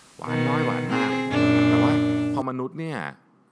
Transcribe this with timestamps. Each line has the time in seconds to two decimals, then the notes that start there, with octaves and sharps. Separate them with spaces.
0.26 B2 D#3 B3
0.89 C4 G#4
1.29 F#2 A#2 D4